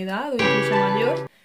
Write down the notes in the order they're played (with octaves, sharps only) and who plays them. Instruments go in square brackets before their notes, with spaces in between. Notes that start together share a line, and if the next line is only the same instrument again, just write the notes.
[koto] C#3 G4 C#5 [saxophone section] E3 B4
[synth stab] A5 B5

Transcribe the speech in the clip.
edad o incluso mayor,